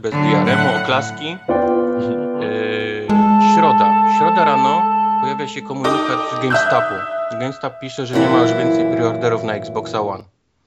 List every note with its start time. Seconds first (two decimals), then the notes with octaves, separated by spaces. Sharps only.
0.12 D3 F#3
0.45 A2 F#5
1.48 B3 F4 D5 G5
3.09 G#3 A4
5.84 D#4 G4 A4 D#5 D6
6.50 E5 D#6 E6 F#6 G6
8.13 F#2 A#2 E3 E4